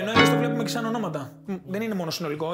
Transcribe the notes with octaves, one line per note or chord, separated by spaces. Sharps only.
D#3 C#4 G#4 A4 F#5